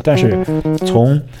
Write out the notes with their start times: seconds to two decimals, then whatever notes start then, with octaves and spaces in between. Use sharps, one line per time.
0.15 F#3
0.31 F#3
0.48 D#3
0.65 D#3
0.81 F#3